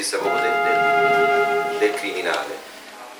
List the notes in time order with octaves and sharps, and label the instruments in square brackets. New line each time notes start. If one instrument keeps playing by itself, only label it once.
[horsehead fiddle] G#4 F5